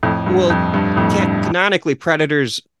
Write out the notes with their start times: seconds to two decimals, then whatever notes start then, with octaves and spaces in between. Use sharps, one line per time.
0.03 F2 A2
0.26 G2
0.50 F2
0.74 G2
0.96 F2 A2
1.20 G2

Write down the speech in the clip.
Well, can canonically Predators